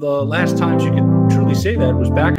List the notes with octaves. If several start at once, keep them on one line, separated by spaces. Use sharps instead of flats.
A2
E3 G3 C4
A2
E3 G3 C4
A2
E3 G3 C4
A2
E3 G3 C4
F2
C3 F3 A3 D4
F2
C3 F3 A3 D4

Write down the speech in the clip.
the last times you could truly say that was back